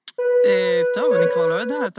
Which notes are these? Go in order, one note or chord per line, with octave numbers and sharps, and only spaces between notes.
B4
C#5
B4